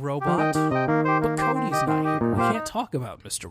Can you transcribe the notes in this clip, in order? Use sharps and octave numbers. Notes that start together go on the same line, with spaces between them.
G4
F3
D#3 D#5 G5
D#3 G4
C3 D#5 G5
D#3 A#3
G4 C5
A#3
G4 C5
C4
G4 D#5
D#3 C4
G4 D#5
A#2 D#4
G2
A#2 G4 C5 F5
D#4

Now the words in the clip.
Robot, but Cody's not here. We can't talk about Mr.